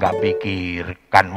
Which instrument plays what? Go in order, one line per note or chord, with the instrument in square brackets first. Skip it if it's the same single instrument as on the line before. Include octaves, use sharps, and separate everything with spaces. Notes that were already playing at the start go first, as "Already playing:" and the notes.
[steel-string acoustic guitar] C#5
A4
F#4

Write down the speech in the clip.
gak pikirkan.